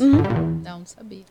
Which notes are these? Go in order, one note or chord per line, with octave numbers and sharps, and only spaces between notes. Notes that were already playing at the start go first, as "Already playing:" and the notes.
G#2
D3
G3
A#2
E2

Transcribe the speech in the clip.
Uhum. Não, não sabia.